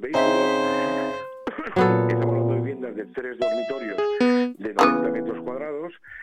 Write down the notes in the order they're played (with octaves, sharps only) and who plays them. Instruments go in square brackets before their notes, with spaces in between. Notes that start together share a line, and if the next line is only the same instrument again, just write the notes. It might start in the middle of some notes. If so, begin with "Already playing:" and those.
[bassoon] C#3 [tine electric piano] C4 D#4 [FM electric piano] G#4 E5 B6 [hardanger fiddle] C5
[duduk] A#2 [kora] F#3 B3 A4
[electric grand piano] E5
G#4
B3
[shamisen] C#3 E3 B3